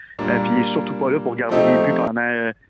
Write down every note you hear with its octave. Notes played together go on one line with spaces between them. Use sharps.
A#2 G3 A#3 D4
F3 A3 C4 D#4 G4